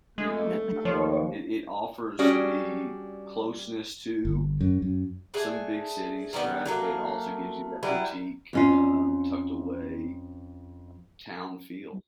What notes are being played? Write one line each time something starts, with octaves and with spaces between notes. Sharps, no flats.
G#3 A3
D#2 F3 C#5
G3 C#4 D4 F#4 G#4
G1
F#2
F#2
A3 D4 G#4 G#5
D#3 G3 A#3 B3
F#3 A3 A#3
F#3 G3 E4 B4
F2 C#4 F4